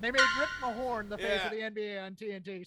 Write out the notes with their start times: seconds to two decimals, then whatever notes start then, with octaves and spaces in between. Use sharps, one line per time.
0.18 C6 F6 F#6 A6 A#6